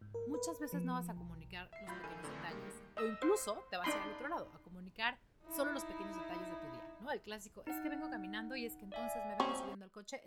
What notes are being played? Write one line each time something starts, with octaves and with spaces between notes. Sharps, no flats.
G#2
A#4
B4
F3
B1
E5 C7
A1 F#3 F4 B5 G6
B1 D#3 A4 G#5 G6 D#7
F2 A2 D3 E3
D#3 G3 G#3 A#3
D#5 E6
C5
D4 D#4 B5 C6
D#4 E4
D#4 F#5
D5 E5 G#5
C4 C#4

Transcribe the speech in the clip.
muchas veces no vas a comunicar los pequeños detalles o incluso te vas a ir al otro lado, a comunicar solo los pequeños detalles de tu día, ¿no? El clásico, es que vengo caminando y es que entonces me vengo subiendo al coche,